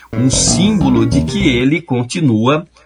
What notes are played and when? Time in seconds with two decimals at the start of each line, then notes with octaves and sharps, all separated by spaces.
0.13 A2
0.32 F1
0.47 A#1
0.64 E2
0.81 C2
0.96 C#4
1.11 D#2
1.28 C3
1.40 C2